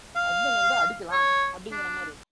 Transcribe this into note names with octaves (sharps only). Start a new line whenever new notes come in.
F5
C#5
D4